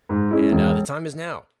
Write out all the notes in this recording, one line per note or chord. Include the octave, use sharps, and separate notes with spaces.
G#2
G#3 C#4 E4
E1